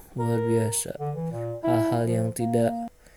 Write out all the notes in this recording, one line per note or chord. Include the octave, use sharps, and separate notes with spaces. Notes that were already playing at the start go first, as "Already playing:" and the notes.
A#4
D3
E3
A#2
E4
F3
A#3